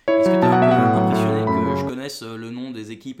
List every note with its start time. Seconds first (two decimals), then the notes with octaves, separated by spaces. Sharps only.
0.08 E4 C#5
0.26 F#3
0.42 B2 A5
0.52 F#5
0.61 B3 E5
0.71 F#5
0.78 A2
0.95 F#3
1.12 A2
1.30 A3
1.47 F#2 B5
1.66 C#3